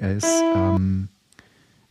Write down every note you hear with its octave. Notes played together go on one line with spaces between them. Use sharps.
E4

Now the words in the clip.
Er ist, ähm,